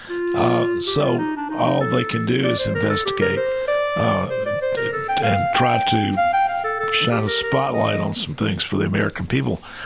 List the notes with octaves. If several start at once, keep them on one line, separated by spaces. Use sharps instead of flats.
F4
G4
F4
D#4
D4
D#4
D#4
A4
A4
D5
C5
A#4
A4
G4
A#4
C5
D5
C5
D5
C5
A#4
A4
G5
F5
G5
F5
G5
F5
A4
A4
G4
A#4
A#4
D#5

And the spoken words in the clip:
Uh, so all they can do is investigate uh, and try to shine a spotlight on some things for the American people.